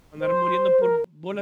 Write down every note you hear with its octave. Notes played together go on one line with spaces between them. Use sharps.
C5
A#4